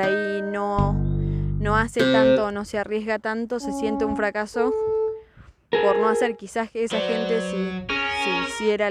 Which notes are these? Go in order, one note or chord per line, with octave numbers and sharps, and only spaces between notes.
D#4
G1
C3
C#4
A4
G#4 A#4
F#3 B4 C5 D5
C#4 G#4 A#4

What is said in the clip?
ahí no, no hace tanto no se arriesga tanto se siente un fracaso por no hacer. Quizás que esa gente si, si hiciera